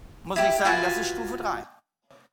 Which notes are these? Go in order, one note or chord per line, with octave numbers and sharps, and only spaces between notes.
E4 G4
F4 F#4 B4 G#5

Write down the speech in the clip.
muss ich sagen, das ist Stufe drei.